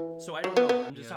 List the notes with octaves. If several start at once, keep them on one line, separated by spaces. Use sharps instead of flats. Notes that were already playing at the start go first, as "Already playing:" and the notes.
Already playing: E3
F#3
B3
B3